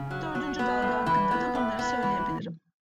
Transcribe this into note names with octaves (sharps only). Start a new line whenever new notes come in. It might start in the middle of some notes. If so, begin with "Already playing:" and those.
Already playing: C#3
F#3
F#3
B3
A2
E3
B3
A2
B3
E3